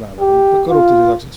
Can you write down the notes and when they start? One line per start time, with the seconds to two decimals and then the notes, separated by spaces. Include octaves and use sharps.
0.20 G4
0.70 F4